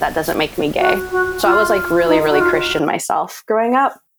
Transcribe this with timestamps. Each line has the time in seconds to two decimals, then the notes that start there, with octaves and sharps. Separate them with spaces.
0.79 F#4
1.11 F#4
1.43 F4
2.02 F4
2.08 D#4
2.30 F#4
2.40 F4